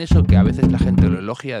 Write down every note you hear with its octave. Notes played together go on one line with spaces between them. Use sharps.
F2
F#2
E2
F2
F#2
F2